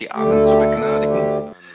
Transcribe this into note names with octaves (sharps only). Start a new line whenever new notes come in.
D2 D3 A3 G4
A4
G4
A4
D2 D3 A3
G4